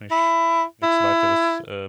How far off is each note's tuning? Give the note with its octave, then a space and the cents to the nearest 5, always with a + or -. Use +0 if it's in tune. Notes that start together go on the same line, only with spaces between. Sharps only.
E4 +15
E4 +20